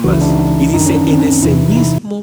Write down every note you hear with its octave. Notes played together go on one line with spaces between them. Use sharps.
C#2 C#3 E3 F#4
E4
D4
D#4
F#2 D#3 D#4
C#4
D4
C4
E2 C3 E3 E4
D#4
E4